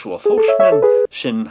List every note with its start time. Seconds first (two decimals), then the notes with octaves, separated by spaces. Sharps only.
0.25 G#4
0.38 A4
0.48 C#5 E5
0.60 C#5 E5
0.72 A4
0.82 G#4 B4